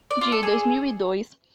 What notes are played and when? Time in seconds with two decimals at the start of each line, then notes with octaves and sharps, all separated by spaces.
0.11 D5
0.21 F4
0.32 A4
0.43 G#4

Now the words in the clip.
de 2002.